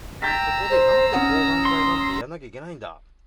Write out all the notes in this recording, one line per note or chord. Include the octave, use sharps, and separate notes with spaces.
G5 A#5 E6 G6 A6 B6
C5
C#4 F#5 D#6
C6